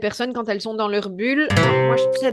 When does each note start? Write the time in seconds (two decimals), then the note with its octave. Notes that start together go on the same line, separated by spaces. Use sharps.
1.50 G2
1.57 E3
1.63 C3